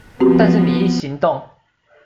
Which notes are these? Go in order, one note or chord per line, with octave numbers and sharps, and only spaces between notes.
F3 B3 C4 F#4 G4